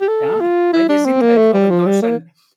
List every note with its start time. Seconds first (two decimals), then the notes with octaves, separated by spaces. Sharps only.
0.01 G4
0.08 A4
0.41 F4
0.73 E4
0.89 D4
1.05 C4
1.21 A#3
1.37 A3
1.54 G3
1.70 F3
1.86 G3
2.02 A#3